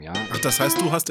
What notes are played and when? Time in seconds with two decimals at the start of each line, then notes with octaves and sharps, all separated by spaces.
0.15 D#5
0.34 D#5
0.49 G5
0.61 E4
0.76 F4